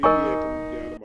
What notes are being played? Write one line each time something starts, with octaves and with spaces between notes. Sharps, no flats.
D#4 A#4 D#5 G#5 C#6